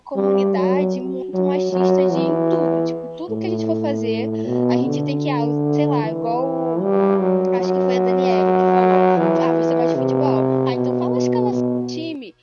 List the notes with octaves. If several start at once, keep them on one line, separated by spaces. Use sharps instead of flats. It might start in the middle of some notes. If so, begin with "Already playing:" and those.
G3
F#3
F#3
F#3
E3
A2
B2
D3
E3
G3
F#3
F#3
E3
C3
B2
B2